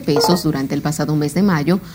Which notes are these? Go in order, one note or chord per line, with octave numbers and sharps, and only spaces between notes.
A#4
A5
D#5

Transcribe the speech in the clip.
pesos durante el pasado mes de mayo,